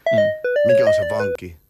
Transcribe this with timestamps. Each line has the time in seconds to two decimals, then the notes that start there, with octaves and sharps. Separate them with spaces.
0.06 E5
0.18 D#5
0.44 B4
0.56 D5
0.69 C#5
0.87 D#5
1.02 D5
1.20 B4